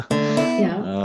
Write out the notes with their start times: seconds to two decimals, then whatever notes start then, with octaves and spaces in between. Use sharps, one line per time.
0.10 D3 A3
0.29 A3
0.36 B3 E4